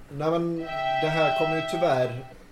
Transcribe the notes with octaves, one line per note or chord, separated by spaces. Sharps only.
E5 G5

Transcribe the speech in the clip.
Nej men det här kommer ju tyvärr